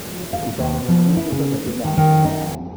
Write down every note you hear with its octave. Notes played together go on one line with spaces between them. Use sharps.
F5
D#2
F3
E4
C#3
B3
D#3
D#3
D#4